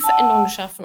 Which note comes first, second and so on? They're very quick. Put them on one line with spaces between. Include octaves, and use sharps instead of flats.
E6 A5 F#5